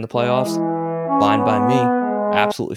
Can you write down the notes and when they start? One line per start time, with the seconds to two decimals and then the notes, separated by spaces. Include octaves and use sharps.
0.14 G#3
0.44 E3
1.07 C#4
1.38 B3
2.00 G#3